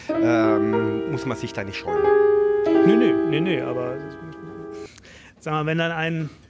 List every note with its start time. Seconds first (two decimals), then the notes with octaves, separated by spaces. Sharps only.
0.09 D#4
0.14 E4
0.43 G4
0.73 A#4
1.88 G#4
1.96 G4
2.04 G#4
2.66 E4
2.75 G4